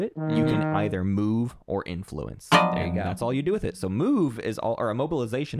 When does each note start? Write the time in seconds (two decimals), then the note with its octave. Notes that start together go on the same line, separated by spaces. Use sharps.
0.17 D#3
2.52 F3 F#3 B3 D5 D#5